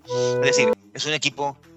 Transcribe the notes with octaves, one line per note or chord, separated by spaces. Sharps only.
B2 B4
A3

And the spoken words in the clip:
Es decir, es un equipo